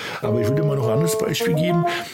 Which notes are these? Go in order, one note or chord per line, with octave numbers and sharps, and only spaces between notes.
G#3
A3
A#3
D#4
F4
F4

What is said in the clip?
Aber ich würde mal noch ein anderes Beispiel geben.